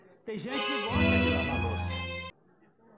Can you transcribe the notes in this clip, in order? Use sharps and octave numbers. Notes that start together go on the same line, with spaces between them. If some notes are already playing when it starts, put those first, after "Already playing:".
G#4 C5 C#5 F#6
E2 G2 B4 E5 E6
F2 G#5
C5 C7